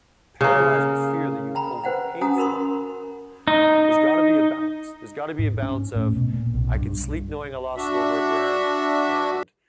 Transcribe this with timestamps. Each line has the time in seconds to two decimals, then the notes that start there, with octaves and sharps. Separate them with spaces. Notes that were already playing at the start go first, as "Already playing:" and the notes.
0.41 C#3 A#3
1.55 G5 A#5 B5
1.84 B4 C5 F#5 G5
2.21 C#4 F#4 F#5 G#5 A#5 D#6
2.38 A#4 B5 C6 D#6
3.48 D#4
5.39 G#2
5.62 C#4
5.96 A2
6.16 B2
6.33 A#2
6.54 B1
6.75 G2
7.77 D4 F#4 E5